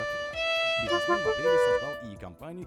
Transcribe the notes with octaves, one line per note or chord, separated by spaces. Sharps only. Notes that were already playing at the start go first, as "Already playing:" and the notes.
Already playing: D5
E5
F4 D5
F4
A4
B4